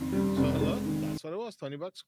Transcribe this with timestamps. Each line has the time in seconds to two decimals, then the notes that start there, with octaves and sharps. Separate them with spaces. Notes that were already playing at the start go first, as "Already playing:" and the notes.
Already playing: F2 D#3
0.12 G3
0.37 F1
0.61 G#3
0.85 D#3